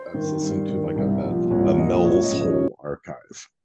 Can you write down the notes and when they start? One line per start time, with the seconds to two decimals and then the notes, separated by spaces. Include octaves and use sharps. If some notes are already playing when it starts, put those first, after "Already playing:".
Already playing: C5
0.14 D#3
0.41 G2
0.69 D#3
0.96 C2
1.23 A#2 F3
1.50 C2 C#5
1.78 A#2 F3 D#5
2.05 C#2 C#5
2.23 D#5
2.32 C#3 F3
2.41 C#5